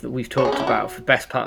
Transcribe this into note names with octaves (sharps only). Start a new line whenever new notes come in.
C#5
G#4
C#4
E4
F#4